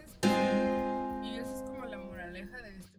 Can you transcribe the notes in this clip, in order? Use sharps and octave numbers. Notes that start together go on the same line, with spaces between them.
G#3 C4 F4 C5 D#5 G#5